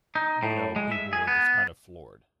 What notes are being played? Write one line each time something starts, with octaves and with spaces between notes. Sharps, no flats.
D#4
A2
G#3
E5
G#4
B3